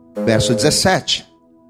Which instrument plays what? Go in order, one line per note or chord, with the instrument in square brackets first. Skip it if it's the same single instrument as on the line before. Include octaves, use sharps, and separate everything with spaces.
[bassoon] G#2 [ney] G#3
[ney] A3
A3
G#3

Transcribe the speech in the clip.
Verso 17.